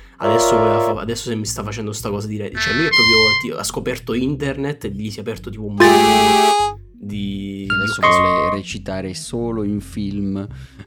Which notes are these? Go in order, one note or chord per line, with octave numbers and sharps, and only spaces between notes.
F4 A#4 C#5 D5 E5
A3
C6
A3 F4 G4 G#4 A6
F6
D#5 C6 C#6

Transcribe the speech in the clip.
Adesso, fa- adesso se mi sta facendo sta cosa di Reddit. Cioè, lui è proprio. ti- ha scoperto internet e gli si è aperto tipo un mondo di. di Adesso occasioni. vuole recitare solo in film